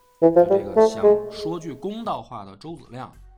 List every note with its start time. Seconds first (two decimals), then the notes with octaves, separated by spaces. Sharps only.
0.22 E3
0.36 F3
0.50 G3
0.77 A3
1.04 G#3